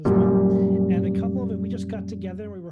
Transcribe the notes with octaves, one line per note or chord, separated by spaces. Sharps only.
F#2 A#2 G3